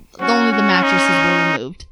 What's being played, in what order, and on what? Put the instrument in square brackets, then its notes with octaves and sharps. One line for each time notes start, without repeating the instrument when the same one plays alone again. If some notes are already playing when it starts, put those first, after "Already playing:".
[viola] C#4 [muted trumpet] F#4
[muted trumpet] F#4
D#4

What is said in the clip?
the, only the mattresses were removed.